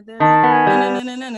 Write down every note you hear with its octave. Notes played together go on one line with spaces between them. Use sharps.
D#3 A5
B3
G#5
G3